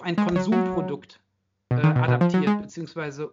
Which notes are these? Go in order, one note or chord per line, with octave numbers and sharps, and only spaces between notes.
G#3
F#3
F#3
B2
D#3
B2
B2
F3
F#3
G#3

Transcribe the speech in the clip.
ein Konsumprodukt äh, adaptiert bzw.